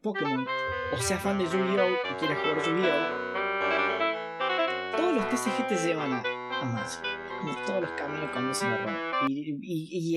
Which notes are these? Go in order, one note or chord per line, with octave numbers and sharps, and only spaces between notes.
G4
A4
B4
C3 C5
B3
G3
C3
C3
B3
F#2 D5
C5
G3
G4
A4
D3
A4
B3 E4
F#2
G3
F#2 D4
E4
D4
A3
E4
E3
C4 G4
F#4
E4
F#2 F#4
A3
B2
C4
A3
B2 G4
A4
G4
B2 B4
C4 C5
E2 C5
G3 B4
B2 C5
A4
B3 B4
E2
G3
G2 D5
G3
E3
C4 D5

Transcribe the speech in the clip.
Pokémon, o seas fan de Yu-Gi-Oh! y quieras jugar Yu-Gi-Oh! Todos los TCG te llevan a, a Magic. Es como todos los caminos conducen a Roma. Y,